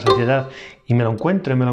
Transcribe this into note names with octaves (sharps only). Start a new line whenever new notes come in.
G4 C5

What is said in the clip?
saciedad y me lo encuentro y me lo